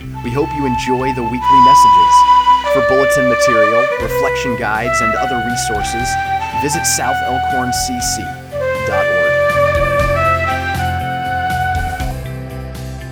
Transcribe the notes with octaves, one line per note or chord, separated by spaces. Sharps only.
A5
B5
D5
B4
C5
B4
E5
F#5
G5
A5
G5
F#5
F#5
D5
C5
D5
E5
G5
F#5